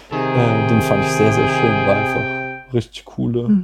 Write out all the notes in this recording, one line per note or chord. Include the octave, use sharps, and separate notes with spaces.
C3 D#3 G#4 G5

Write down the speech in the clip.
Äh, den fand ich sehr, sehr schön, war einfach richtig coole Mhm.